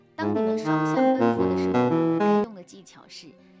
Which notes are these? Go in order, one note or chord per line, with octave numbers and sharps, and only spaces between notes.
G#2
A3
D#3
C4
A#2
F#2
B2
E3
G#3